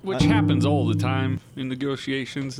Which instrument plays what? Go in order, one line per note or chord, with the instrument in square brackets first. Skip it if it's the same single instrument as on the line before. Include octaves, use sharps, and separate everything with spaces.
[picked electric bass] G#2 D#3 E3 D4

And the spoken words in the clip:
Which I- happens all the time in negotiations.